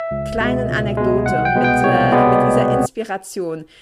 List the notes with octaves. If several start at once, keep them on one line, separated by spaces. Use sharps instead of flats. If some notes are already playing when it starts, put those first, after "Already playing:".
Already playing: E5
C#2
B2 G#3
C#2
B2 G#3
C2 F#5
G5
B2 G#3 B3
G5
C2 C#5
B2 G#3 B3 D5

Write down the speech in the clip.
kleinen Anekdote und mit, äh, mit dieser Inspiration